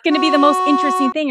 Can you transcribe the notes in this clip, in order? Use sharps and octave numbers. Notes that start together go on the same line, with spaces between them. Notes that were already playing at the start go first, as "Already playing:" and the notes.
F#4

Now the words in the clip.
going to be the most interesting thing